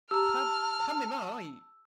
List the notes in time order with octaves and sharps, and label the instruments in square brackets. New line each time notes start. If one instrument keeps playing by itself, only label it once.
[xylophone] G4 A#5 [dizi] A5 [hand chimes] E6 [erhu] F6